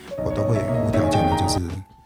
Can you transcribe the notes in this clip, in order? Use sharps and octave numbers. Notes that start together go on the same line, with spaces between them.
C#5
B1 D#5
C#5
D#5
B1
C#5 E5
A#3
D#5
D#3 C#5 E5
G#5
D#5 G5
E1
G5 A#5